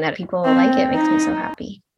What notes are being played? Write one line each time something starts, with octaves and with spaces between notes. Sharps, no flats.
C4
D#4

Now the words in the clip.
that people like it makes me so happy